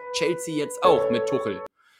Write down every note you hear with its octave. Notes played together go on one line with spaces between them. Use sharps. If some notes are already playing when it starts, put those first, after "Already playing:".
Already playing: B4
A4 C#5